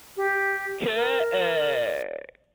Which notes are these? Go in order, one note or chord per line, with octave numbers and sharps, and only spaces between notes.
G4
A#4